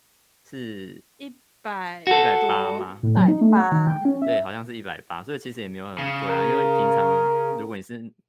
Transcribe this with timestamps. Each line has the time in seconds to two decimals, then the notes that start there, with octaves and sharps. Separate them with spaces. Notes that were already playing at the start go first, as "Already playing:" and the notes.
2.07 F#4 A4
3.03 A2
3.17 F#3
3.28 D#4
3.41 A3
3.57 F#5
3.72 D#3
3.87 G5
4.05 C#4
4.22 E5
5.99 C#3
6.29 A#4